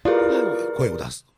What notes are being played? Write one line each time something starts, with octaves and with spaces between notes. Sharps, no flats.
E4 F4 G4 G#4 A#4 B4 D5